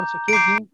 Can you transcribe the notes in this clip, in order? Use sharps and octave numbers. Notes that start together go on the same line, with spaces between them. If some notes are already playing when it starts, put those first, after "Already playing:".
Already playing: A#5 D6 G6
D7
A#5 D6 G6 C7